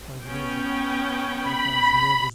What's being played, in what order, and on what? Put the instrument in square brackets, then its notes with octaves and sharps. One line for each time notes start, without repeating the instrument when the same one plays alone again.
[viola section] B3 C#4 G5
[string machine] B5